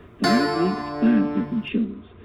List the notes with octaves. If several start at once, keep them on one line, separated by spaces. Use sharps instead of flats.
D3 F4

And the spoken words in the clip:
Five weeks, five different shows.